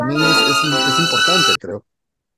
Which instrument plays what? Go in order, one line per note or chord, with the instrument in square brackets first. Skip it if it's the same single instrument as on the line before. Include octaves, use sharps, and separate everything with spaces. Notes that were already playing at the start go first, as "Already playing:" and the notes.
[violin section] A3 C#4 E4 A4 D#6 F6
C4 E4 G4 E6 F#6
G4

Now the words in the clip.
también es, es, es, importante, creo.